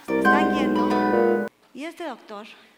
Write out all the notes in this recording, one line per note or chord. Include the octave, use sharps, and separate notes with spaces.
C2 A#4 D5
G#3 F#5 C6 G6
B1
B5 C#6
A3 B3 B5
A#2